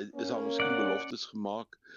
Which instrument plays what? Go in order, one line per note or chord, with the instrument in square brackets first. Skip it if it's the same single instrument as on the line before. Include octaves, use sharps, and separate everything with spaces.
[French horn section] A#3 C#4
[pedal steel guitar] D5 F#5